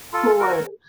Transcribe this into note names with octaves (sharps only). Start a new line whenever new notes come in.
F4 A4
F#4 A#4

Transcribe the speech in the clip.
Cor